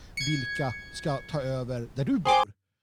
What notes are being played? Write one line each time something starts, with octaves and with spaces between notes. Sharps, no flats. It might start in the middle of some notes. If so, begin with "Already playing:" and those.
G#6 C#7
G#4 C5 G5 G#5 C6 D6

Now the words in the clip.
vilka ska ta över där du bor.